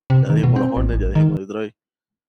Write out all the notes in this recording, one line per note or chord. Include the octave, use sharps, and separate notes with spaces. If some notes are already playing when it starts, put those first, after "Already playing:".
C3
D#3
B2
C4
A1
A1
D#3